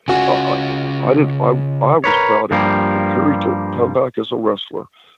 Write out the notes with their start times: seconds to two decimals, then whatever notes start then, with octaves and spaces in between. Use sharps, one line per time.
0.08 C#3 C#4 F4 F#4 G#5
2.04 A#4 B4 C#5
2.51 G2 F3 G3 A#3